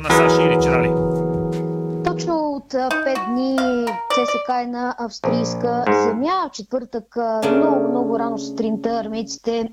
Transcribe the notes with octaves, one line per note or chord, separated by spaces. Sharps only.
E3 F#3 B3 G#4 A#4
D#4
F#4
F5
A#4
D5
D5
A#1
G#2
C#3 A3 A#3 D4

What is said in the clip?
на Саша Илич. Рали. Точно от 5 дни ЦСК е на австрийска земя. В четвъртък много, много рано сутринта армейците